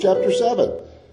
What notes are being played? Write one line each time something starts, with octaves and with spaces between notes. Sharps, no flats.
B4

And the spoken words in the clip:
chapter 7.